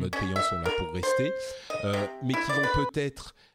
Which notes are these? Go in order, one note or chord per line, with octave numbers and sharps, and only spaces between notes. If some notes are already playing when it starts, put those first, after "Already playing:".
C#4
E5
A#4
C5
D#5
C3
E4
D5
B4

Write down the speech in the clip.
modes payants sont là pour rester, euh, mais qui vont peut-être